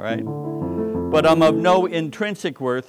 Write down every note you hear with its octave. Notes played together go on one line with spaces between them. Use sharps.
A2
D3
E4
F2
A3
F2
F3
E3
A3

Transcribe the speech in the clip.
right? But I'm of no intrinsic worth,